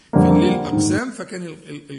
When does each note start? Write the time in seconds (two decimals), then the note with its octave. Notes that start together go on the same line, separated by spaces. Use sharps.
0.13 F2 D3 G3 A#3
0.72 G#2 D#3